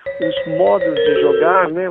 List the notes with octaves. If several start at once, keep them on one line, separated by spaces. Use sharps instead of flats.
C#5
C5
C#5
C#5
C5
A#4
A4
F#4